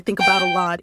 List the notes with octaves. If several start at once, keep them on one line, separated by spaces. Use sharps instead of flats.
G5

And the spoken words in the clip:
think about a lot